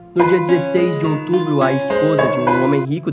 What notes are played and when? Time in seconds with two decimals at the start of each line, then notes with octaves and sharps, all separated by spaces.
0.20 F4 B4
0.49 C#4
0.77 G#3
1.05 D#3
1.34 F4
1.62 C#4
1.90 G#3 C5
2.18 D#3 C#5
2.47 F4 B4